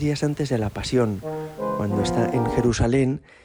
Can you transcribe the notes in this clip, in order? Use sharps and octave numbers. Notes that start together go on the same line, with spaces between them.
D#3
C#3 E3 G#3 B4 C5
F3 B3
A#3 B3 D4 G4 G#4 A#4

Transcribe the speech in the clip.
días antes de la pasión, cuando está en Jerusalén